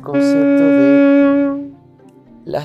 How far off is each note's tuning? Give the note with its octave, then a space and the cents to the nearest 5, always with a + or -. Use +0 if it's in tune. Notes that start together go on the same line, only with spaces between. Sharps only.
C#4 +25